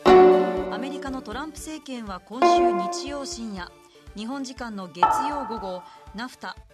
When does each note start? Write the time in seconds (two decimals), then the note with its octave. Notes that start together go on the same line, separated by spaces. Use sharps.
0.06 F#3 D4 F#4
2.42 F4
5.03 A5 E6